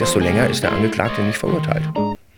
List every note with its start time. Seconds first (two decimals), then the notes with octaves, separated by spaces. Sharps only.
0.01 E2 F3 C5 C6
0.21 C3 G#3 A#3 G4 G#4
0.63 G#3 A3 E4 F5 C6
1.05 C#5 D#5
1.47 C2 D#3
1.96 G#2 G#3 D4 A#5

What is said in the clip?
desto länger ist der Angeklagte nicht verurteilt.